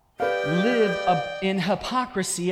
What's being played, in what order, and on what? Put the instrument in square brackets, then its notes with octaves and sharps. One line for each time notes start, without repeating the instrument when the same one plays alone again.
[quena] G4 [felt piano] B4 F5 [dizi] D5 [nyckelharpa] D#5 G5